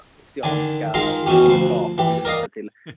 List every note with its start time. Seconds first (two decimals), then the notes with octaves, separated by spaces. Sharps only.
0.43 D3 D#3 D5 G#5
0.94 D#3 G#3 F4 A#5 C6
1.26 B2 E3 C#4 G4
1.46 D2 F3
1.98 E3 G4
2.25 A#4 D5 D#5 F5